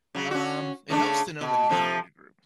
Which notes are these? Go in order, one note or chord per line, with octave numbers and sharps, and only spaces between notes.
C#3 F#3
C#4 F#4
C#3 A3 D4
B2
C3 F3 A4